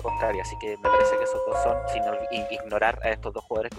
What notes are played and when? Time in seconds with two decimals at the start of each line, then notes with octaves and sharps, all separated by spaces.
0.08 A#5
0.85 C5 B5
1.52 C#5 F5